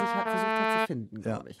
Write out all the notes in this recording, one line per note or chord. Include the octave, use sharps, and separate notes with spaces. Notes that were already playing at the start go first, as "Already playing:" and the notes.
Already playing: A#3
A3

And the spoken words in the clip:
sich halt versucht hat zu finden, glaube ich.